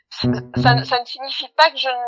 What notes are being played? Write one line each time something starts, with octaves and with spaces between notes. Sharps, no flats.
B2
B2
C3